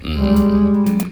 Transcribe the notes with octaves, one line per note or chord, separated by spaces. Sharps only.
G3 G#3